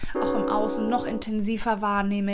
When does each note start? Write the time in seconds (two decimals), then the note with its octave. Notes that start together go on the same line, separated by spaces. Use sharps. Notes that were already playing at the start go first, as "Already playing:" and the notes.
0.14 C#4 D#4 F#4 G#4 B4 C#5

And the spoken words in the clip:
auch im Außen noch intensiver wahrnehme.